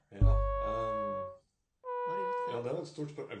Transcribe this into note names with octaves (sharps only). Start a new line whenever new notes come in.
G1 C#5
B4